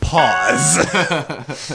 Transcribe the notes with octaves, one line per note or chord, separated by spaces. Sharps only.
C#5 F#5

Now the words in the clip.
Pause.